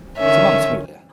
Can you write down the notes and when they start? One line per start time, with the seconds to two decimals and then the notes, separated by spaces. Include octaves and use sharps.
0.18 D3 D#3 C#4 E5